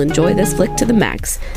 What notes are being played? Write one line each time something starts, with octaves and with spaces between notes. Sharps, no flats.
D3 F#4 F#5
G#4 G#5
F3
D3 G#4 G#5
A#3
D3